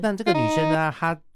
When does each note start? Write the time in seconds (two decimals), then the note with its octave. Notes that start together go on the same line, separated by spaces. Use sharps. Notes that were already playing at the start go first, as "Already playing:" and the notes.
0.26 F4
0.34 D#4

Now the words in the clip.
但这个女生呢，她